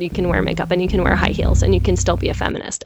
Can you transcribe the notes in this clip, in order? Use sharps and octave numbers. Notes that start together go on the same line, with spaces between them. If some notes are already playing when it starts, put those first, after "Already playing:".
F1
E3
F1 C4
D#2 G3
B1 F#2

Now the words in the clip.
You can wear makeup and you can wear high heels and you can still be a feminist.